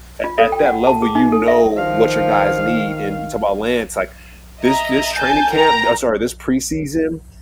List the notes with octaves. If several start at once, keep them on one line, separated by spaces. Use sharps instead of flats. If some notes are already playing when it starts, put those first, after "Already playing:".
F4
A4
G5
F#5
A5
G#4
D#4
A4
E5
D#3 F3 F5
D#5 E5 A#5
G#5 A5 G6
A#4 G5 A#5